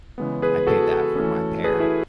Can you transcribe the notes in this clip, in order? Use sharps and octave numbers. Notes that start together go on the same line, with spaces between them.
C#3 E3 G#3 B3
G#4 B4
F#4 A4
E3 A3 C#4
G#4 B4
F#4
E4 G#4